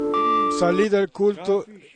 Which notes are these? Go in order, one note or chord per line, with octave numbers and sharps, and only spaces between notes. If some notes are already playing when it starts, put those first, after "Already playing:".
Already playing: D4 F4 A4
D6